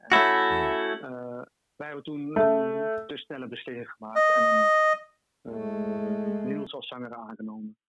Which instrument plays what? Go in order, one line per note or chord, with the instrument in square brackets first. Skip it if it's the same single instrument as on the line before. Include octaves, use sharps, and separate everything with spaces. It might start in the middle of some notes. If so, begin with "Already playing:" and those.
[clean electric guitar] A3 C#4 E4 F#4
[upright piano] A3
[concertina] D#5
[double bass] G#3 A3